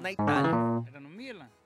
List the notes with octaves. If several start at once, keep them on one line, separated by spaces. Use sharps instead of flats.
G#2
D3
C#3
E3
A#2